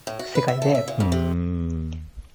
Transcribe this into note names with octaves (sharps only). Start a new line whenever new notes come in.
A2
F#4
B4
E5
A4
E5
A#2
F2
C3